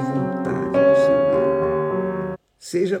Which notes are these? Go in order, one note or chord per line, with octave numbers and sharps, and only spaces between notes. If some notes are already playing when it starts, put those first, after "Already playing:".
Already playing: C#3 C4
F#3
D#2
C#3 C#4
C#3
D#2
D#2
F#3